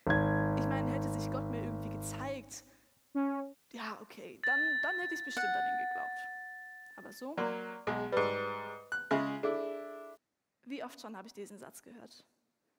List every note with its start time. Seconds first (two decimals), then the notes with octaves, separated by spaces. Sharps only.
0.07 G#1 G#6
3.15 C#4
4.44 A6
5.37 F#5
7.37 F#3 A#3 D5 C6
7.87 B1 G#3 G#4
8.12 G#2 G3 B4
8.92 F#6
9.11 C#3 G#3 F4 E5 D6
9.43 D4 E4 G#4 A4